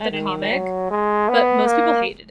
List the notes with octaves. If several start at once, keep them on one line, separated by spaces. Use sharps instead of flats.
D#3
F#3
G#3
B3
A#3